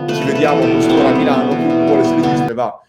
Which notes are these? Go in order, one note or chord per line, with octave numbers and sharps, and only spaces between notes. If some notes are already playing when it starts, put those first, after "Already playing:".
Already playing: D3 F3 B3
A3 B4
A4
A3
B4
E3 A4
B2 G4
G3 D4
C4
B3
B3
B3
E3
B2
G3
B3
D3 B3